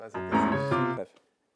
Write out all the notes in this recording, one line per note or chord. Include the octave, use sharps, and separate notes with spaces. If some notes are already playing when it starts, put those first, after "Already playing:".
F#2
A1 E2 G#2 A3 C#4 A#5
C#3 C#5
C3 F4 D6